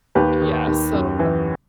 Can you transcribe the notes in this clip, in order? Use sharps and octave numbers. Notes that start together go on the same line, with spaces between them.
D#2 G4 B4
D#3
D#2
F#2
E3